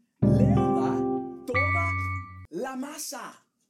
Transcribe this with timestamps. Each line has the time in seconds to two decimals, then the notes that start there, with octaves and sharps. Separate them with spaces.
0.22 D2 A#2 C#3 G3 G#3 C4
0.57 C4 F4 G4
1.54 F#2 D6 B6 C#7